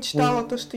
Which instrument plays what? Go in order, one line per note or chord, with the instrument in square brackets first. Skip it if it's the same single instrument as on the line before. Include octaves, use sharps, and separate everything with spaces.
[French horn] D3